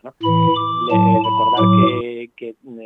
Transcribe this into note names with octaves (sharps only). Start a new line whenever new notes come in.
A2 E3 B5
D6
A2 F#3 A5
B5
A2 F#3 D6